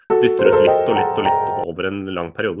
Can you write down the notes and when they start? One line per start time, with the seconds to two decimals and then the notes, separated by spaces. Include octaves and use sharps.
0.10 F#4 A4
0.39 C5
0.45 A#4
0.52 A4 C5
0.67 D#5 G5
0.90 A#5
0.96 F#5 A5
1.25 G5 A#5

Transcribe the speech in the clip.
dytter ut litt og litt og litt over en lang periode.